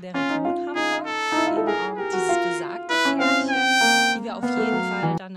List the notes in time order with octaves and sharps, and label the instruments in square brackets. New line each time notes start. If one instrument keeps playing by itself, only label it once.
[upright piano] C#4 [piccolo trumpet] F4
[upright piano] D#4
F4
[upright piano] D#4 [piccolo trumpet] G#4
[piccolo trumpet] A4
[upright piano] D#4
E4
F4
A4
[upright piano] G#4 [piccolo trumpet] A#4
[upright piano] G4 [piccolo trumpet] A#4
[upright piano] F#4
F4
[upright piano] E4 [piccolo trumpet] B4
[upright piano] C#4
[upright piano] C4 [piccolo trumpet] F5
[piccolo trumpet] G5
[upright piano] A#3
[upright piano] B3 [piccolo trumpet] F5
[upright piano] A3
F#3
E3